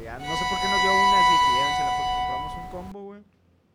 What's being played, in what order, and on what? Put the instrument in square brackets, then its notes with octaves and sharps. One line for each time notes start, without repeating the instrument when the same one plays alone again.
[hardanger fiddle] F#5 B5